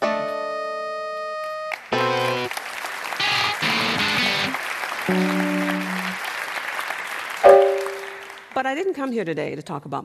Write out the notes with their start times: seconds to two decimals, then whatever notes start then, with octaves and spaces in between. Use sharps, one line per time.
0.02 A3 D4 A4 D#5
1.93 C4 F#4 A4 B4 C5
3.21 G4 G#4
3.63 D#2 A2
3.99 G#3 D4
4.18 G3 B3
5.09 F#3 D4
7.43 G4 B4 C#5 D5 F5 G5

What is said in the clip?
friend. But I didn't come here today to talk about